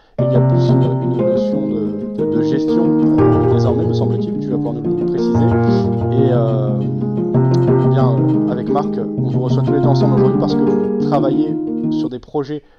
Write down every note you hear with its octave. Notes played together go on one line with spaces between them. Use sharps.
C3 D5
C3
F3
C3
C3
F3
G#3 C5
G#3
D#3
G#3
G#3
G#3
D#3 A#4
D#3
D#3
A#3
D#3
D#3
A#2 G4
A#2
G4
A#2
A#2 G#4
A#2
G3
G#3
D3
D3
D3
F3
F3
A#3
A#2
A#2
G3
A#2
A#2
C3 F4
C3
C3
G#3
C3
G#3
F3
C3
F3
C3 G4
C3
C3
D#3
G#3
D#3
G#3 G4
G#3
D#3
C3
C3
C3
C3 F4
C3
G#3
G3 G4
D3
A#3
G3 G#4
A#3
D3
D#3 F4
D#3
D#3
A#3
D#3